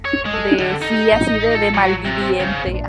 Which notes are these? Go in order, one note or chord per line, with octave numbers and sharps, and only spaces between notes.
C#5
G#3
D3
D#4
A4
F#3
C3
C#3